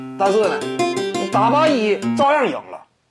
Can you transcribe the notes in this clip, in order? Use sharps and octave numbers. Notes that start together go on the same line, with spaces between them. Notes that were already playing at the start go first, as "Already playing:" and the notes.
Already playing: C3
G3 G4
A4
C3 G4
F4
G3 G4
F4
C3
G3
A#2